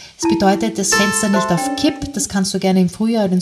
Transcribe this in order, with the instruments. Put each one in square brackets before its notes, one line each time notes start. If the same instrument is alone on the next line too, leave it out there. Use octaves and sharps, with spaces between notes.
[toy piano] E4 A5
[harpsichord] A4 [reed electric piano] C6
[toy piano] F#4 C5 [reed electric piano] E5 A5
[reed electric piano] C#4 D4 [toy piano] G5